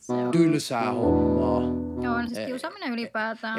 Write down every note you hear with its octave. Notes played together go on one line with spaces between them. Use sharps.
B2
E3
B2
E2 E3 B3 D4
B2